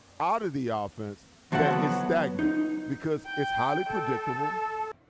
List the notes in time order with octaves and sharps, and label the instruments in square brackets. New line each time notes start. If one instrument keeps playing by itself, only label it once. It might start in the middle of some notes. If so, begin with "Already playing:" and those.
[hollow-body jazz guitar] D2 F3 F#4 A4 F#5
F#3 B3
D#4
[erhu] G5
A4